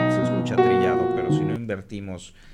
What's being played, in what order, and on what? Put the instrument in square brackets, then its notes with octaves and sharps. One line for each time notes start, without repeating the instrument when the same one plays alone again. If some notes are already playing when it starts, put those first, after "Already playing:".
Already playing: [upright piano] B1 [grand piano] D#4
[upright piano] B2
[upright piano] A#3 [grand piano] F#4
[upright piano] F4
D#2